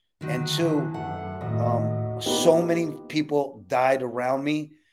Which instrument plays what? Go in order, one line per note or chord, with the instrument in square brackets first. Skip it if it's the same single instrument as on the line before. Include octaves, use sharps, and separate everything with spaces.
[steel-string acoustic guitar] D3 D#3 F#4
[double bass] E3 [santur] A5
[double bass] F#2 [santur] A3 [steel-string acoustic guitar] F#5
[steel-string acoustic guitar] D#2 [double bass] A2 [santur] F#4 C#5 D#5
[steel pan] A#3 B3 D#4 F4 G4 B4